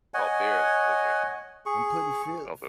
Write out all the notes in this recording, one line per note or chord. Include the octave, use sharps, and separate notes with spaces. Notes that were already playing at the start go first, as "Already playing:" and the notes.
C#5 D#5 F#5 G#5
G#4 C#6